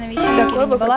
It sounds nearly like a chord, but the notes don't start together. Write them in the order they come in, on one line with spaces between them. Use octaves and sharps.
E4 F4 G4 C#4